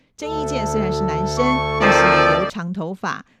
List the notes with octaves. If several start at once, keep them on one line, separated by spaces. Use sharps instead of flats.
D2 A4
C#6
D#3 F3 C4 D5